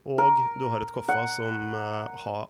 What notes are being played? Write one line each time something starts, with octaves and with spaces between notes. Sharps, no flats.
A#4
F#5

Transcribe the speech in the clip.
og du har et Koffa som uh, har